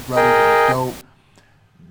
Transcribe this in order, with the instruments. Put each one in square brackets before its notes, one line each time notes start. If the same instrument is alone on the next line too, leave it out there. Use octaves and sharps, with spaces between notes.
[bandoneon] G#4 D#5 G5 [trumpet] A#4